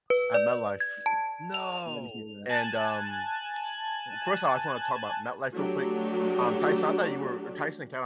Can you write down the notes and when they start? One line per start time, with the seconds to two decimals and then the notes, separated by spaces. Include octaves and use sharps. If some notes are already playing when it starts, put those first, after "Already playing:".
0.10 B4
0.34 D5
0.80 G#6
1.06 A5
1.54 F7
2.49 G#5 A5 F#6
5.55 F#3 A3 D4 F#4 G4